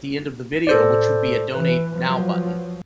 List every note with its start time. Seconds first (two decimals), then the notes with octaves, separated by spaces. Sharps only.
0.67 A2 A4 C5 D5
1.55 E3 B4
1.96 F3 F#3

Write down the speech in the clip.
the end of the video, which would be a donate now button.